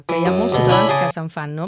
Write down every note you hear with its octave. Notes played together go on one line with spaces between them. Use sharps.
E3
F#2
D2 B2
C#4 D4 E4 B5
C#3 G#4 A5 D6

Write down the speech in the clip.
que hi ha molts ciutadans que se'n fan, no?